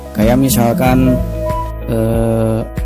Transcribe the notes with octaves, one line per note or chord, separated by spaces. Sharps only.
G#3
G#3
F3
D#5
B5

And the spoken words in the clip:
Kayak misalkan eh,